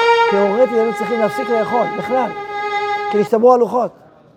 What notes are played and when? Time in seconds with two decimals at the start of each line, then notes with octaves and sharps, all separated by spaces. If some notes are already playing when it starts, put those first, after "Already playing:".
Already playing: A#4
0.28 G#4
2.48 G#4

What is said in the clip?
תיאורטית היינו צריכים להפסיק לאכול בכלל? כי נשתמרו הלוחות.